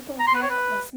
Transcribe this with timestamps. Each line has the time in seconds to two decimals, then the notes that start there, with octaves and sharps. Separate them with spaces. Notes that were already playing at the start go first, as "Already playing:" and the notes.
0.20 A#5
0.27 C6
0.35 B4
0.43 C#5
0.50 B4